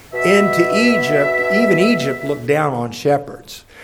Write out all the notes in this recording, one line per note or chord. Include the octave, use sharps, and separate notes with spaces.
B2 E5